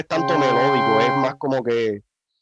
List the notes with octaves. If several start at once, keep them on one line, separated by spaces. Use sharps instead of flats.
C#3 G5 C6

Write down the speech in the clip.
es tanto melódico, es más como que,